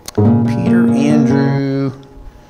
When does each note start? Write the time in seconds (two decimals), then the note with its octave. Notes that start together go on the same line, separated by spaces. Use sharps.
0.18 G#2
0.25 A#2 C#3
0.45 C#3
0.66 A#3
0.88 C#3
1.10 A#3
1.30 C#3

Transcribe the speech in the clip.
Peter, Andrew,